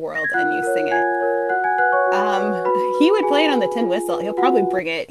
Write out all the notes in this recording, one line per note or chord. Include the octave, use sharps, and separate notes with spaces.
A#6
G#6
F4 F#5 F#6
A#4 C#5
F4 G#5 G#6
A#4 C#5
F#4 F#5 F#6
G#5 G#6
B4 F#5 F#6
C#5 C#6
F#4
B4
F#4 B4 B5
B4
F#4 G#4 G#5
B4
F4
B4
F4 F#4 F#5